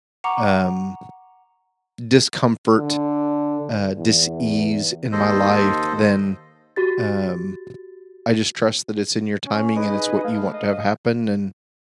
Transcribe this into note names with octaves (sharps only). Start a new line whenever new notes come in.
F#5 A#5 C#6 D6
D3
E2
D#2 A4 C5 D#5
F#4 G4 A6
C#4
D#4 G#4 B4 D#5
A3 F5
D#5